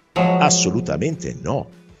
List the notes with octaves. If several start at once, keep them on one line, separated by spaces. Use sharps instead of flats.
F3 F#3 G#3 F#4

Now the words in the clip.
Assolutamente no.